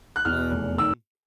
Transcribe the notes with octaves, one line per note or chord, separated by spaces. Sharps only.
F#6
E2 F6
F1
D#3 E6